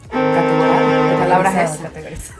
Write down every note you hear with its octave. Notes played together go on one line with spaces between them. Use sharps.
D#3 C4 A4 A#4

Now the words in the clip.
¿Categorado? ¿Qué palabra es esa? Categorizado.